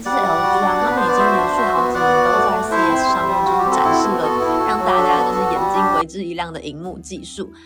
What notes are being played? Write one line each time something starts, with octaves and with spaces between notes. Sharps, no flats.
G3 D5 F#5
G3
F#4
D4
B3 B4
B3 C5
D5
F#4 C5 E5
D4
F#4
B3
B3 D5 F#5
F#4
A3
A3
E4 C5 E5
C4
G3
G3
F#4
G4
C4
F#4 A4
E4
B3
B3 F#4 A4
E4
F#4
F#3 F#4
G4
D4 F#4 A4
B3
F#4
G3
D4 G4